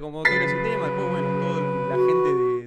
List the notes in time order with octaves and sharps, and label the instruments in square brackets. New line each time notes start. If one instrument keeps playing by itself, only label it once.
[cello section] C#3 F#3 [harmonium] B4 [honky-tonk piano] A6 B6 C7
[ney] F#4